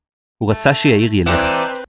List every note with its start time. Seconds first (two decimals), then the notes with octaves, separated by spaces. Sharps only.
0.49 A3
1.26 E3 C4 D4 D#4 B4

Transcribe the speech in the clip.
הוא רצה שיאיר ילך.